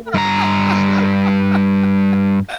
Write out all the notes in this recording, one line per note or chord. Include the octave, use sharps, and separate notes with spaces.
G2 A#5